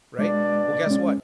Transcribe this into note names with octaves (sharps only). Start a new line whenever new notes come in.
B2 G#3 D4 D5
G#3 C#4